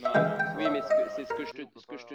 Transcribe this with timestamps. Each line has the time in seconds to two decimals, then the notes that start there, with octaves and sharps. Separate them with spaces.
0.05 E5
0.14 C#3 E3 G#3 G5
0.40 G5
0.65 E5
0.91 D#5
1.30 A#4